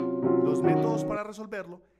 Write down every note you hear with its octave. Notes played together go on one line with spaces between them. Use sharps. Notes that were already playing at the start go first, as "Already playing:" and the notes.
Already playing: C3 F#3 C#4 F4
C3 F#3 C#4 F4
D#3 F#3 C#4 F#4